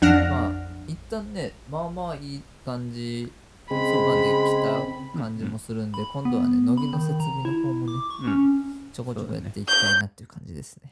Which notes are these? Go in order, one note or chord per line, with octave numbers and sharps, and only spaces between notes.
F2 D4 F#5 F6 A#6
C#3 G#3 C4 B5
B5
B3
B5
D#3
A#5
E4
D6
C#6
C#4
G6